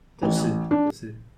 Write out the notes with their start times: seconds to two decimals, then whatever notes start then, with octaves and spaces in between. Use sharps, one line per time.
0.22 A1
0.71 D4